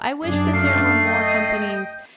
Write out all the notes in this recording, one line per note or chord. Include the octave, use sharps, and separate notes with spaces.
F#2 D4 G#4
A3 F5 C7
D#5 G5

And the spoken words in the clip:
I wish It that there yeah. were more companies